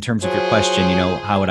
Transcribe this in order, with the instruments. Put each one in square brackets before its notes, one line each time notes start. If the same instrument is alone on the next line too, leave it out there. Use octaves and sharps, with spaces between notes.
[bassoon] F3 [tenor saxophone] F#3 [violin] G#4 C5